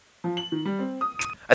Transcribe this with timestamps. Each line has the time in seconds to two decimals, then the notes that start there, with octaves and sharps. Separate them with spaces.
0.24 F3
0.37 F#7
0.52 D#3
0.65 G3
0.79 C4
1.01 D#6
1.19 D#7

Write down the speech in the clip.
I